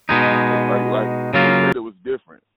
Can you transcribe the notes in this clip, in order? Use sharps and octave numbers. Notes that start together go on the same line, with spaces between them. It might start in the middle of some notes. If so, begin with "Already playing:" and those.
B2 G#3 D#4
C#3 F#3 A#3 F4